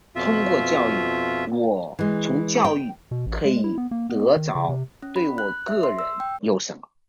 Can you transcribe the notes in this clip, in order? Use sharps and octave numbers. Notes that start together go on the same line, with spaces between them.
F2 B2 F4 E5
E3 G#3
G5
B2
A1
G#3
E4
B3
A#3
B3
D#3
C#3
C3
C#4
B5
F#6
E5
C6
E6
G5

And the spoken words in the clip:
通过教育，我从教育可以得着对我个人有什么？